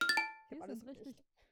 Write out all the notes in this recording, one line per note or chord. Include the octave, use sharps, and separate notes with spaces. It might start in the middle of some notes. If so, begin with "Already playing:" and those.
F6
A6
A5